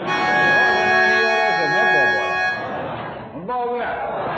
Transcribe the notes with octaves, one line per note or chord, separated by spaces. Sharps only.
F#4 G#5 C#6